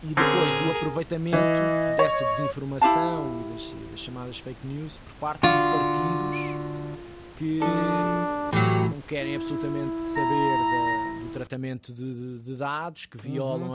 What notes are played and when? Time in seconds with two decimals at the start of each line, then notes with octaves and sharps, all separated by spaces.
0.17 D3 C4 C#4 G#4 A#4
1.33 E3 D#5
1.99 C#5
2.81 E4 G4 F5 A5
5.43 D3 D4 F4 F#4
7.62 F3 D4 A4
8.53 A2 E3 F#3 G4
9.20 E4
10.16 A#5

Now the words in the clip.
e depois o aproveitamento dessa desinformação e das, das chamadas fake news por parte de partidos que não querem absolutamente saber da, do tratamento de, de, dados, que violam uhum.